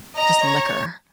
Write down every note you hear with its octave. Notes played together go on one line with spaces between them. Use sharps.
D#5 A#5
C#5